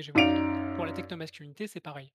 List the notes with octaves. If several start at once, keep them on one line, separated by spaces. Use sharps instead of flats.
F#2 D#4 D5 F5 D7 F7